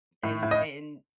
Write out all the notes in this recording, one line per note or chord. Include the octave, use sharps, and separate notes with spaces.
A2
A2
D#5